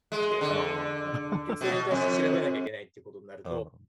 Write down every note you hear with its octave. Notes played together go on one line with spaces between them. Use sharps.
G#3
D3
B2
F2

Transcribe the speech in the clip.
来てあ、あ、はいはい。結局それに対して調べなきゃいけないっていうことになると。